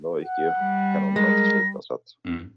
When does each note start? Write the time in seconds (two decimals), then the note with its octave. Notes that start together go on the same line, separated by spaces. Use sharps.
0.23 F#5
0.58 G3
1.16 G#3 A#4 A#6